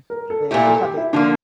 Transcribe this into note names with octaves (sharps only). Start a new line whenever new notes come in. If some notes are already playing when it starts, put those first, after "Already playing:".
A#4
A4
A#2 A3 E4 G4
A4
G4
E4
D3 F3 A#3 D4